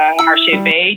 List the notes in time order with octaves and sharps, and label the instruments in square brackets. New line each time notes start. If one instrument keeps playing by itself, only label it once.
[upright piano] E4 [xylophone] E6
[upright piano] G3